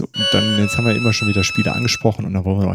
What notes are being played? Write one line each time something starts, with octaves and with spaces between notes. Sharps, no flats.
C#5 F#6
E6